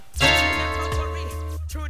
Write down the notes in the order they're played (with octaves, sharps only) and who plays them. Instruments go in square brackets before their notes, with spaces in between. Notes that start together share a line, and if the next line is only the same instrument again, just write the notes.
[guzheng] D#4 F4 A4 C#5 E5 F5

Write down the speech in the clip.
and she never worry. Through